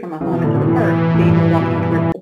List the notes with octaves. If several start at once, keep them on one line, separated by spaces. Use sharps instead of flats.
C#3 E3
B2
A2 D3
B2
A2 E3
A2
G2
A2
B2
G2
A2